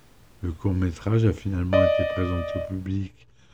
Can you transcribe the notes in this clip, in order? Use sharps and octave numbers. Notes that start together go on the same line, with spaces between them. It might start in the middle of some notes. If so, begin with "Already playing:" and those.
D5 D#5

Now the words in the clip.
Le court métrage a finalement été présenté au public